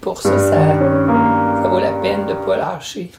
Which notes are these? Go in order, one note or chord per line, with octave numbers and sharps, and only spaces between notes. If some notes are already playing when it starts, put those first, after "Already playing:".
G2
D#3
C#4
A#3